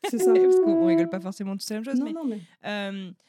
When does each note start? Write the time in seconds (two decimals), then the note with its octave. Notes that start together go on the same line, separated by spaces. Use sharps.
0.18 F#4
0.62 E4